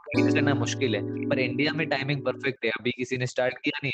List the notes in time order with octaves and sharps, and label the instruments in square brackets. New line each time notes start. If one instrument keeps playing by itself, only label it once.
[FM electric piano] A2 B3 C#4 D4 F#4 G#4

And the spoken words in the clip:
करना मुश्किल है, पर इंडिया में टाइमिंग परफेक्ट है। अभी किसी ने स्टार्ट किया नहीं